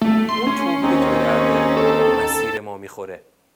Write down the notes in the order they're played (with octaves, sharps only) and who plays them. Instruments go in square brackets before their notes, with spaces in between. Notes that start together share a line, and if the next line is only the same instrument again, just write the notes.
[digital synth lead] A3
C6
C#4
[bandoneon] D#2 C4 D#4
[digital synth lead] A4